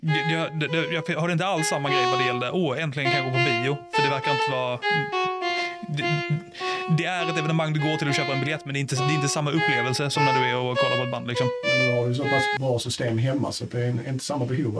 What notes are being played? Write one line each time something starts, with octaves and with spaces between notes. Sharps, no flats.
G#4
B4
G#4
F#4
F4
F4
A4
A4
G#4
F#4
F4
F4
F#4
F#4
G#4
F4
F#4
G#4
A4
C#5
B4
D5
G#4